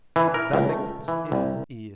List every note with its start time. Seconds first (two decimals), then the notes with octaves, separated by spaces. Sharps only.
0.16 E3
0.34 A#4
0.53 C#2
0.69 A3
1.08 E3
1.32 C2